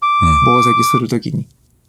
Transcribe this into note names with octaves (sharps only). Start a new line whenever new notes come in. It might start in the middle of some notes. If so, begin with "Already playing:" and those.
D6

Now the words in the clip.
あ。うん。紡績するときに